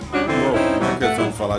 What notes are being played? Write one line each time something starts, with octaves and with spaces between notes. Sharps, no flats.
G3 C#4 D4 F#4
D3 E3 C4 E4
C4 C#4 D#4 E4
B2 E3 F#3 G3
A3 F#5
F#3 G#3 E4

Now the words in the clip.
bom, não é questão de falar